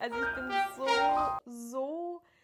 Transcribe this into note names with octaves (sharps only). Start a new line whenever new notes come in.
A#4 F6
G6
F6
G4
A#4
G5
A#5
C6
D#6